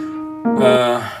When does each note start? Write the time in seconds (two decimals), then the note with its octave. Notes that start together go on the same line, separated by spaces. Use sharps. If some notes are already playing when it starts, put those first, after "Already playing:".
Already playing: D#4
0.45 A#3
0.57 G#3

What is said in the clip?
äh,